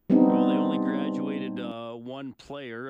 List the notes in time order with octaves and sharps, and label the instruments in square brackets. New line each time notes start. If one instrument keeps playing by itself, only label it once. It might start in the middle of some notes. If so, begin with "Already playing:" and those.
[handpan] G3 B3 C4 D4 D#4